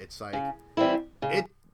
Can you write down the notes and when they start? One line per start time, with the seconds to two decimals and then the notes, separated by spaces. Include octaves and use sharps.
0.33 C#3
0.77 E3 G3 C4 E4
1.22 C#3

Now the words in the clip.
It's like it